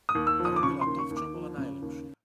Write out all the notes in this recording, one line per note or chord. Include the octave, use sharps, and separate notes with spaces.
D#6
D#2
E6
F3
D#6
D6
C#3 C#6
C6
D#2
C#6
D#2
D6
F3
C#3
D#2